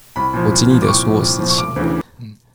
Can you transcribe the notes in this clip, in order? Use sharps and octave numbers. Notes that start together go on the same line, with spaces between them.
C2 B5
A#2 F3
C2
A#2 F3
D6
C2 C#6
A#2 F3
C2
A#2 F3
C#6
E1 D6
D2 C#3 E3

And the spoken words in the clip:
我经历的所有事情。嗯，